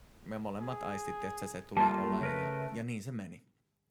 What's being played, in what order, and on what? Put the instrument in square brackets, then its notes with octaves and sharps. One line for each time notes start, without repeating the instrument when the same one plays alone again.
[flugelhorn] G#4
[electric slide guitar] G3 A#3 F4 [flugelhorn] A3 [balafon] A5
[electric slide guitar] C#3 A#4 B4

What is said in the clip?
me molemmat aistittiin, että se, se tulee olemaan ja, ja niin se meni.